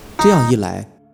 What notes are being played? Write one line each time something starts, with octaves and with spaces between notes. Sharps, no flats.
D#4